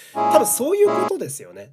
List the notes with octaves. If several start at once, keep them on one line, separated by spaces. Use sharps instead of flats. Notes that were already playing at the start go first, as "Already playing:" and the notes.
A#2 G#3 C#4 E4 G#4
A#2 G#3 C#4 E4 G#4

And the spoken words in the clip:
多分そういうことですよね。